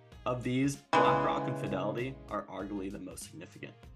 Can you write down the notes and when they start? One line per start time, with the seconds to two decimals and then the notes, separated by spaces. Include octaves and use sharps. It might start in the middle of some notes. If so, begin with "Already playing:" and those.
0.93 C#3 E3 G#3 B3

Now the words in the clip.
Of these, BlackRock and Fidelity are arguably the most significant.